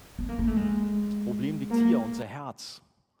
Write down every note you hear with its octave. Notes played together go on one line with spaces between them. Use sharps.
B3
A#3
A#3
A3
G#3
A#3